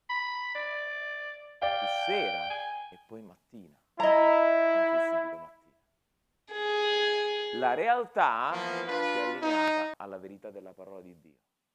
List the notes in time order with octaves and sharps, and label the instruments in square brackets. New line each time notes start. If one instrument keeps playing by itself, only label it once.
[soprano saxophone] B5
D5
[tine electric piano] D5 F5 [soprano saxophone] G5
[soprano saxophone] G#5
[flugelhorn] E4 [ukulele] D#5 A#5
[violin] G#4
[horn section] E3 F3 A#3 B3
D4 F4 B4
D#4